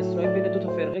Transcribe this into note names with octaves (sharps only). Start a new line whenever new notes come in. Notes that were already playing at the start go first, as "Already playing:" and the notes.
Already playing: A2 F#3 A3
D5
C5